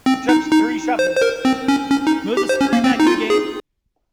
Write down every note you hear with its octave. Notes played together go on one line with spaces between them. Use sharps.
C4
D#4
D#4
C5
C5
A#4
C4
C#4
C#4
D#4
G4
C5
C#4
A#3
C4
D#4
F4
G#4